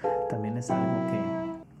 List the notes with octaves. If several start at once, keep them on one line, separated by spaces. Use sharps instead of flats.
G#4 A4 B4 F5 G#5 A5
C3 F#3 C#4 E4 G5 B5